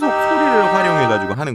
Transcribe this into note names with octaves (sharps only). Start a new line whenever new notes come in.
D#4 G4 E6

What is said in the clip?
소, 소리를 활용해 가지고 하는